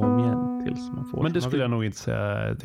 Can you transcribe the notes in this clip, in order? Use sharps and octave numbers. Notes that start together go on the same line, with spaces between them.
B3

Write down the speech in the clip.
och om igen tills man får Men det skulle jag nog inte säga är ett